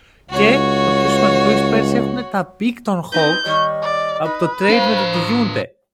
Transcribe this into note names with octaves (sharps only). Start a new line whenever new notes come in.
C#2 F#4 C#5
C4 D#4 B4 G6
D#3 G3 C#5 D#5
D5
D#4 B4
D4 C5 F5
D#3 F3